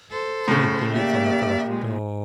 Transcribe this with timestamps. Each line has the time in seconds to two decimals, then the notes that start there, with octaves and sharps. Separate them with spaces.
0.10 A4 C5
0.48 A2 C#3
0.92 A#3 G4 D5 E5
1.67 A#2 G#3